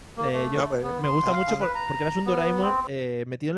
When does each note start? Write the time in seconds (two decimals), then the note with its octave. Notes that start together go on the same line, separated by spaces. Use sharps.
0.17 A#3
0.33 A3
0.83 B3
1.03 C6
1.33 F5
1.61 B4
1.75 A#5
2.26 B3
2.61 C4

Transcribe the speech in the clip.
eh, yo No, pues, me gusta mucho por- porque eras un Doraemon eh, metido en